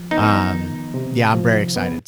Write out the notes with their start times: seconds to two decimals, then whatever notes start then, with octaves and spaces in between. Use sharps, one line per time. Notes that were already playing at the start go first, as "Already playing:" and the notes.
Already playing: F3
0.11 B3 D#4
0.53 D#3
0.94 C3
1.34 F3
1.76 B3